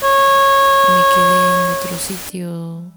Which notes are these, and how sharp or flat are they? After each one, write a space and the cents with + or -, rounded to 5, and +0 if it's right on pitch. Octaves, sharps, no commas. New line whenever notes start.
C#5 -20